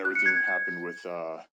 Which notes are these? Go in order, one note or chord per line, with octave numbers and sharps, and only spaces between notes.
F#6
C#7
G#6